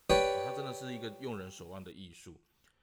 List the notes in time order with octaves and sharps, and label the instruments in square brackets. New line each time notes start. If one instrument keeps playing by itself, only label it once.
[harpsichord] G4 B4 C#5 D5